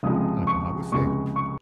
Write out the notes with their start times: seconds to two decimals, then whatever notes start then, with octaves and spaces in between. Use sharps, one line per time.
0.03 C#2 C3 F3 G#3 D#6
0.47 C#6
0.92 C#2 C3 F3 G#3 C#6
1.36 C#6